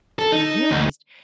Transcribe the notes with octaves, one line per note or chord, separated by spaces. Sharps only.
A4
D#4
D2